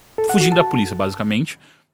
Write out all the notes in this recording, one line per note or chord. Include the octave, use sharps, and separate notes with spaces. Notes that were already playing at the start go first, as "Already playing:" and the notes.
A4
F#5
F#4
A5